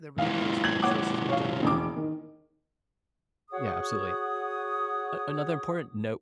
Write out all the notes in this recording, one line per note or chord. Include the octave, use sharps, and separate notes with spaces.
C#2 E3 F5
G#6 F#7
C#5 F#5 D6
C#5 F5
E1 A1 D6
D#3
F#4 G#4 C#5 F#5 D#6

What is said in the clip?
that really appeals to me about Stoicism in general. Yeah, absolutely another important note